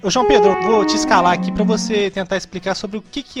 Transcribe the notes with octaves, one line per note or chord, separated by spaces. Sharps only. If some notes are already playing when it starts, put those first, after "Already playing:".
G#4
F#4
D#4
C4
F#3
A#3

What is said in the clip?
Ô João Pedro, vou te escalar aqui pra você tentar explicar sobre o que que